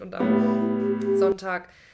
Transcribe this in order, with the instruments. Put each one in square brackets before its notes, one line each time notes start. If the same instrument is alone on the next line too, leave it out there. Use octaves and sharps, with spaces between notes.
[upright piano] A2 G3 B3 [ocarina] G4
[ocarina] B4
E4
G4
G4